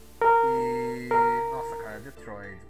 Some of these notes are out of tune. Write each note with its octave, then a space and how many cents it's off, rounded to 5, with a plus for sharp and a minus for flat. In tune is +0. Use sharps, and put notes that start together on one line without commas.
A#4 -15
A#4 -10